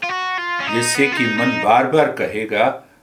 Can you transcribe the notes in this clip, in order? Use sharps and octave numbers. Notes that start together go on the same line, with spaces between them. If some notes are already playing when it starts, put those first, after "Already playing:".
F4
F#4
F4
C#4
D#4
B3
F4
D#4
D#4